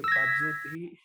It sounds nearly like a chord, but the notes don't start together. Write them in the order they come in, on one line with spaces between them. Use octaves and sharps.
E6 A#6 G#6 B6